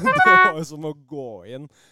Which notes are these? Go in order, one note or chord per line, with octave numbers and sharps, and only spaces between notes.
C5
D5
F#5
F#4